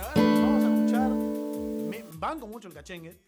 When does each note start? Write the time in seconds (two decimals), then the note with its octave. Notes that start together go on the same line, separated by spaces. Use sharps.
0.16 A3 D4 B4